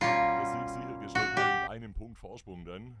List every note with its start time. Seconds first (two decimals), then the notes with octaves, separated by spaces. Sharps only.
0.01 B2 G3 A#3 C#4 F4
1.15 F#4
1.37 G4